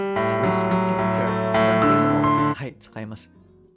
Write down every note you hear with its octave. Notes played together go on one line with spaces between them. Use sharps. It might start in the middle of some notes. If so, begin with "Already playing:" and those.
Already playing: G3
A2
F#3
F#3
A2
A3
A2
D3 E6
D3
C6
D3